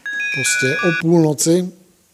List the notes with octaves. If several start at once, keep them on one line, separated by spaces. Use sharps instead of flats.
G#6
D#7
D7
F#6
G#6
D6